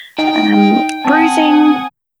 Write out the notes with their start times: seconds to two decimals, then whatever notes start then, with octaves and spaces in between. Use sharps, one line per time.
0.19 D#4 G5
1.05 C4 F#5 G#5 A5 D#6